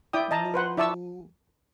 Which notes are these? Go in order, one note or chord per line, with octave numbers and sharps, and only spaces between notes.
E4 D5 G5 D#6
D#5 A5 A#5
B4 C5 F#5
E4 D5 E5 A5 C#6 E6